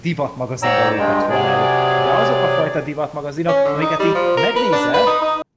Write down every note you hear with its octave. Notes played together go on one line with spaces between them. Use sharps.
G#2 C#5 D5 G5 A#5 E6
G2 G#3 F4 G5
C3 F#3 G#4 D5
C#4
D3
D#4
G3
F3
A#4
B4
D4
B4
D#4
D#4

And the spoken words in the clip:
divat magazinból lépett volna elő. De azok a fajta divat magazinok, amiket így megnézel,